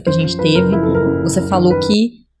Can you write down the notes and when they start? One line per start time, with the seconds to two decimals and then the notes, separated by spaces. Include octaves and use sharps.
0.06 F#2 C5
0.23 F3
0.39 F3 B4
0.55 F#1 A#4
0.72 F3 E4
0.83 F#1 A4
0.95 A#4
1.05 F#2
1.21 C#3
1.38 F#2
1.54 D#3
1.70 B4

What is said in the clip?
que a gente teve, você falou que